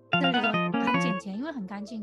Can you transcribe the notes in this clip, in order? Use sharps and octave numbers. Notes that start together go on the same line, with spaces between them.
F3 F5
F5
B3 D#4 F#5
F5
F3 D#5
A#3 C#4
B4
F3 C#5